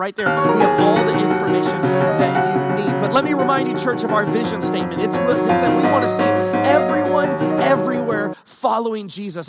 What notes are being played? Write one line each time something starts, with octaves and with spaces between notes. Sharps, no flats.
F#6
D#2 F5 F6
C#5 C#6
D#3 F#3 A#4 A#5
D#2 G#4 G#5
D#3 F#3
D#2 F#4 F#5
D#3 F#3
D#2
D#3 F#3
D#2
C#3 F#3
C#5
D#2
D#5
C#3 F#3 F5
D#2 F#4 F#5
C#3 F#3
D#2
C#3 F#3
D#2
D#3 F#3
D#2 F#4 F#5
D#3 F#3
D#2
D#3 F#3
D#2
D#3 F#3
F2
D#3 F#3
F2
D#3 F#3
F2 C#5
D#3 F#3
F2 F4 F5
D#3 F#3
G#2 D#5
F#3 D#5
G#2 C#5
F#3
G#2
F#3 F5
D#5
G#2 C#5
F#3
D#2
D#3 F#3
D#5
D#2 C#5
D#3 F#3
D#2
D#3 F#3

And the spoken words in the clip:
Right there, we have all the information that you need. But let me remind you, church, of our vision statement. It's, what it's that we want to see everyone everywhere following Jesus.